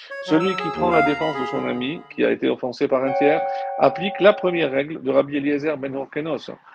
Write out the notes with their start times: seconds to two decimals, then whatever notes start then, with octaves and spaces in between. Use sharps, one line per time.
0.11 C#5
0.27 F#3
0.40 E6
0.59 G#4
0.75 D#2
0.91 F5
1.06 A#5
1.21 B5
1.34 G#4
1.52 D3
3.06 C#5 F#5 G5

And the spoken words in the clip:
Celui qui prend la défense de son ami, qui a été offensé par un tiers, applique la première règle de Rabbi Eliezer ben Orkenos